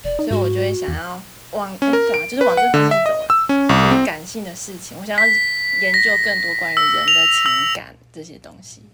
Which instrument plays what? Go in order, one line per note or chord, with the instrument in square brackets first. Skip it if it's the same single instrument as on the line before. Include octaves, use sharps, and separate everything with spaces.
[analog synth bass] F1 [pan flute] D5
[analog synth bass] D#4
[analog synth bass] G#2 [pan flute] F#4
[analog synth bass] E2
[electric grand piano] C#4
A#4
D7
B4
F#5
D3
E5
D#5
E6
C#4
C2
C4
[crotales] B6
A#6
E6
F7
E6